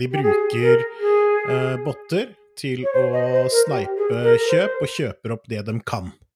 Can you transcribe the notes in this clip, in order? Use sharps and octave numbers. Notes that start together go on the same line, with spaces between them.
G4
G#4
A#4
G#4
C#5
C5
D#5
C5
A#4
G4
G#4
A#4
A#4
C5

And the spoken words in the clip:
De bruker uh, botter til å snipe kjøp, og kjøper opp det de kan.